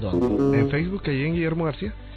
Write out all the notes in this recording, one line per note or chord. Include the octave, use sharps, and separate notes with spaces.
F2
B2
G#2
C#3